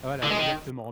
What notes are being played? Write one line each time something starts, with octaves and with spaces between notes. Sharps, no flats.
D3
G#3
D#3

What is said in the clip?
Voilà, exactement.